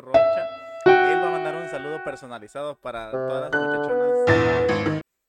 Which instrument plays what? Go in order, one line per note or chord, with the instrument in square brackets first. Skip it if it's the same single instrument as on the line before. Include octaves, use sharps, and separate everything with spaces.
[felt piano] E5
[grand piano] F#4 G5
[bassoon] C3
[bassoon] D3 [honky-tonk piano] F#6
[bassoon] B3
[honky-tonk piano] A#1 E2 A6
G#1
D#3